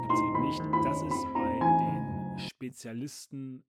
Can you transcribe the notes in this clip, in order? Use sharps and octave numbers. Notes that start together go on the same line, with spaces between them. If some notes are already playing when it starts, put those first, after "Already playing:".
Already playing: B2 B3 A#5
D#4 C6
D#3 B5
D#3
B5
C#4
C4 B5
C4 A#5
E3 G#5
C#3
F#2